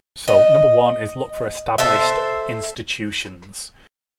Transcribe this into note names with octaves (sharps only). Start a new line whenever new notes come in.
D#5
A4 C5 E5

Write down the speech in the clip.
So number one is look for established institutions.